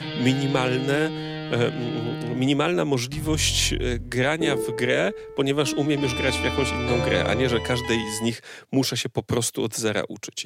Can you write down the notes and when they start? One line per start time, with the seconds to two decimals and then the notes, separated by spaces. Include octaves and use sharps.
0.01 D#3 A#4
3.13 F1
4.41 A4
5.63 D#4
5.98 E2 D4 A4 D6
6.87 D3 E4 C5
7.46 B5
7.84 G#5